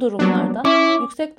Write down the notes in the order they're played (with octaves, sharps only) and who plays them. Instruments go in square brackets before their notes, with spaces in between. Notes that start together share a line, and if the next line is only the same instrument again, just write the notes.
[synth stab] F#3 D4 [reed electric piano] G3 A#3 B3
[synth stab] C#4 [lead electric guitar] E4 [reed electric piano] C#6 [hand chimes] D6